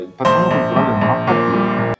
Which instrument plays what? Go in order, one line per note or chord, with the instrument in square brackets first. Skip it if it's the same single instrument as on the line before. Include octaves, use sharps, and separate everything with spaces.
[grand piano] A#1 C5
A#1
A#1
A#1
A#2
G3
A#2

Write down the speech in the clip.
Il patrimonio culturale non appartiene